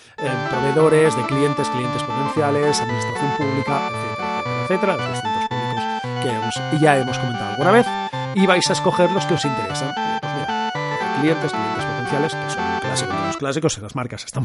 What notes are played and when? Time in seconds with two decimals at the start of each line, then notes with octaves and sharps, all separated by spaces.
0.18 A4
0.26 D3 G4
0.45 E4
0.53 A3 F#4
0.79 D3 E4
1.05 A3 D4
1.24 E4
1.31 D3 D4
1.58 A3
1.84 D3
2.10 A3
2.26 C4
2.36 A2 D4
2.62 F#3 A3 A4
2.78 A4
2.89 A2 B4
3.15 F#3 A3 A4
3.41 A2 C5
3.67 F#3 A3 D5
3.93 A2
4.19 F#3 A3
4.45 B2
4.73 A3
4.99 B2 F#5
5.05 E5
5.13 F#5
5.25 A3 A5
5.51 B2 A5
5.77 A3 G5
6.04 B2
6.16 F#5
6.29 A3
6.42 F#5
6.56 C3
6.82 G3
7.07 C3
7.34 G3
7.61 C3 G5
7.86 G3 A5
8.13 C3 A5
8.37 G3 A5
8.66 D3
8.92 A3
9.17 D3 G5
9.44 A3 E5
9.69 D3 F#5
9.97 A3 G5
10.23 D3 G5
10.48 A3 F#5
10.75 D3 B4
10.91 A4
11.00 F#3 A3 G4
11.27 D3 F#4
11.35 G4
11.42 F#4
11.53 F#3 A3 E4
11.75 F#4
11.79 D3 G4
12.05 F#3 A3
12.32 D3
12.58 F#3 A3
12.84 C3 A4
12.98 F#4
13.10 E3 G3 D4
13.24 E4